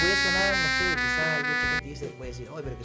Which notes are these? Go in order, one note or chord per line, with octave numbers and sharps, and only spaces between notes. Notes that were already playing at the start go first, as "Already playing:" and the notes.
Already playing: C#4
C4
B3
B3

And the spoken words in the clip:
Puede sonar, no sé, quizás hay mucha gente que dice, puede decir, oye, pero que